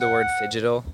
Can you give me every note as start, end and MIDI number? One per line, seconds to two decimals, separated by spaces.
0.01 0.50 78